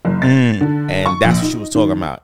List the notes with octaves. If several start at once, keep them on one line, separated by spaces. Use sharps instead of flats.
F#1
A6
D3
C#6
A#1
D#4
D#3